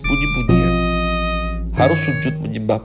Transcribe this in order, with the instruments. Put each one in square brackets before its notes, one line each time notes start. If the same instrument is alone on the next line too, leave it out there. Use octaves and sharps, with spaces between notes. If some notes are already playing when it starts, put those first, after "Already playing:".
[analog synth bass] E1 [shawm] D6
[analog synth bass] A1 [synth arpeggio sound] B2 F#3 [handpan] F3 C4 F4 [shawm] D#5
[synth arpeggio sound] G2 D4 [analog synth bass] D#3 [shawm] C#5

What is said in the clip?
bunyi-bunyian harus sujud menyembah